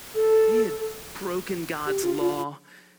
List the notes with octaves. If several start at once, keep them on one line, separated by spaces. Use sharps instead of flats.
A4
G4
F4
F4